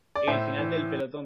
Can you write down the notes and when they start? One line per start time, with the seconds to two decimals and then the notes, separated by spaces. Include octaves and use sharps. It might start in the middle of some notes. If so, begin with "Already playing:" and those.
0.15 D5
0.27 A2 C5 E5
0.59 E3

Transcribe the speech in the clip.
en el final del pelotón?